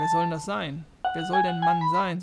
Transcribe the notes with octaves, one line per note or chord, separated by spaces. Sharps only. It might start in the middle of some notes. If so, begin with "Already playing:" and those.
Already playing: A5
F#5
F#5
G#5
F#5
G#5
B5
B5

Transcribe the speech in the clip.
Wer soll denn das sein? Wer soll denn Mann sein?